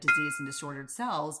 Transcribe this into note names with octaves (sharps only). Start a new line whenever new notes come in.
F6 C7 D#7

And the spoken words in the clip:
disease and disordered cells,